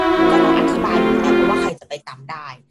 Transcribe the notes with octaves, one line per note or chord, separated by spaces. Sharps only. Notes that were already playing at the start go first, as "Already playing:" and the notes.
Already playing: E4 F#4
F3 A#3 C#4
F#3 A3 C4 F4 G4
F4 G4